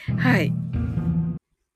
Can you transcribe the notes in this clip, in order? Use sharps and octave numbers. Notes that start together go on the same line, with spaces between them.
B2 E3 G3 A3
A1 E2 A2 A#3
C#3 E3 F3 B3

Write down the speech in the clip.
はい。